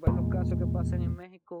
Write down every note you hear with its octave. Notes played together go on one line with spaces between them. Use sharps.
E2 A#2 G#3